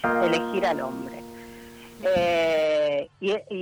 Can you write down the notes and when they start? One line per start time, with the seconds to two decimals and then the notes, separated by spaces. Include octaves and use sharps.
0.04 A#3 F4 D#5 F5 G5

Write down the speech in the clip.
elegir al hombre. Eh, y,